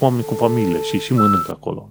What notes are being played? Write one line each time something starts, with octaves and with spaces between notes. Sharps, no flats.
A4
E6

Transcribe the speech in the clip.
oameni cu familie și și mănâncă acolo.